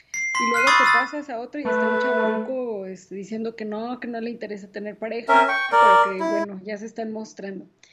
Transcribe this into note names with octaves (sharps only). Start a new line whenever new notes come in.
C7
C6 B6
F6 F#6 C7 D#7
B5 C#6 D#6 E6 G#6 A6
B5 D#6 E6 A6
A3 B4
C#4 A#4 E5
G5 C#6
A#4 D5
E4